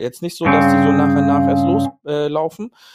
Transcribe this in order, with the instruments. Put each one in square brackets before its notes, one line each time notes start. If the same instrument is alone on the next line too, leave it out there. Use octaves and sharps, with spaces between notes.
[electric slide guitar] G2 C#3 C4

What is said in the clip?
Jetzt nicht so, dass die so nach und nach erst loslaufen, äh,